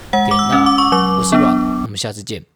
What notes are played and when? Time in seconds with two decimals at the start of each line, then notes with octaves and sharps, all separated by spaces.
0.13 G#3 F#5
0.31 D6
0.39 E6
0.53 C#4
0.66 D6
0.78 C#6
0.92 F#3 D6
1.32 B3 D4